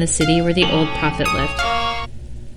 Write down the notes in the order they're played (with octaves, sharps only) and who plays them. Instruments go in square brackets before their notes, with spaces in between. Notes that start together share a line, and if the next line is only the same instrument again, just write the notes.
[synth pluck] F5
[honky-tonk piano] F2 F#7 [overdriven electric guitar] C#4
[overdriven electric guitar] C#5 [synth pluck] D#6
[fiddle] A#3 C#6 [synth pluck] F5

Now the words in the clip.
the city where the old prophet lived.